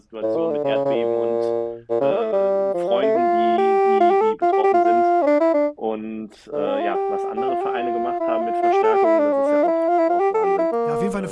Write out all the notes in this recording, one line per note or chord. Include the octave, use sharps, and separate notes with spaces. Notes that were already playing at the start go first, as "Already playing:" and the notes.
A2
E3
D3
C#3
C#3
C#3
A#2
A#2
C#3
G3
A#3
A3
G3
F3
G3
A3
F4
G4
F4
G4
A4
F4
G4
G4
F4
F4
C#4
D4
E4
D4
D3
C#4
F4
G4
G4
F4
G4
F4
E4
F4
F4
G4
A4
G4
E4
D4
C#4
D4
F4
E4
F4
E4
F4
G4
A4
G4
E4
A#3